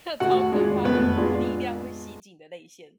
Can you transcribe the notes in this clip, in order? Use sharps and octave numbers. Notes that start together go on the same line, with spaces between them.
A2 F#4 F#5
G#3 D4 F4
A2 B3 B4
G#3 D4 F4